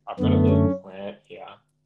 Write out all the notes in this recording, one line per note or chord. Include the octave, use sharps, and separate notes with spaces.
F#2 D3 A3 B3
C#4